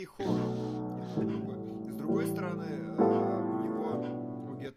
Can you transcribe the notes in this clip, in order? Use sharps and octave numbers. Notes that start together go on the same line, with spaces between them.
B1 B2 A3
A1 A2 G3
A2 E3 G3
A2 G3 B3 F4 A4
B2 B3 D4